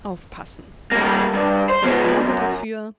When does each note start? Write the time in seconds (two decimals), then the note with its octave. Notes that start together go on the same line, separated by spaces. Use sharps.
0.92 G3 A#3
1.33 G2
1.69 C5
1.83 C#2 B3
2.20 F#2